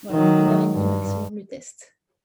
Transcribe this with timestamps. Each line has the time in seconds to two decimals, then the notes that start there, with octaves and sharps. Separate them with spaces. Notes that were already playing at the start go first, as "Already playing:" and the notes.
0.12 D#3 F#3
0.74 G2